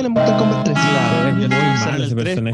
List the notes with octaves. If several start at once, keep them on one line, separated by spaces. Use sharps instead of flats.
C3 D#3 G#3 D#5 E5 G5
E3 G3 C#4
C#4 G#4 C7